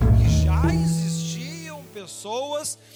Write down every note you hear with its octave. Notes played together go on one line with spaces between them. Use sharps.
B1 F#2 A2
D#2
E3